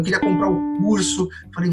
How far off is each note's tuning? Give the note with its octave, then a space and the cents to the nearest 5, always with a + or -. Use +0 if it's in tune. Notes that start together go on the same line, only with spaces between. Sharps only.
D4 +0